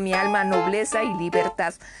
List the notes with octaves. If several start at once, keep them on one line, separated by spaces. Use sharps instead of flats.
D4 G#5
F4 A4
D4
F4 A4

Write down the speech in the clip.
mi alma nobleza y libertad.